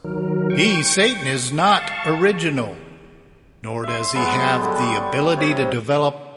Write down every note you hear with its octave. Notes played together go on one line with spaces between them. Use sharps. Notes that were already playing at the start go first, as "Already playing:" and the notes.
D#3 F#3 A#4
G5 C#6
F5 A5 C#6
E5 C6
F#3 G#3 B3
D3 G3
G5 C#6
C3 C#5 D#5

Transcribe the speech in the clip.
He, Satan, is not original, nor does he have the ability to develop